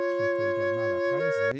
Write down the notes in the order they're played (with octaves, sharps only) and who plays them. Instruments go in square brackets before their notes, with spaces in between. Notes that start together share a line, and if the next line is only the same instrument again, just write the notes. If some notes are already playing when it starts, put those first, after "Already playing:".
Already playing: [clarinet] F4 [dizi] C#5
[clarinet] A#4